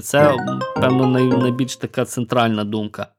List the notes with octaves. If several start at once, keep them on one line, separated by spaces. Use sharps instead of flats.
G#2 D#3 F#3 G#5 C6
A#5
F#5
D#5
C5
G#2 D#3 G#3 C4 A#4
F#4
G#4
C5
A#2 G#3 C#4 A#4
C5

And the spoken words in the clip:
Це, певно, найбільш така центральна думка.